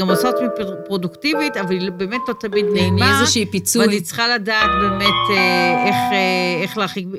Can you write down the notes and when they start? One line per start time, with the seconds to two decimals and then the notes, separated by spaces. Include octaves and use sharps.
0.08 E4 G#4 A#4 C5 D5 E5
1.33 A#4 C#5 A5
2.14 C6
2.53 G#4
2.79 G2
4.62 C#2 D5 D#6
4.84 A#2
5.06 C6 C#6
5.37 B3 G5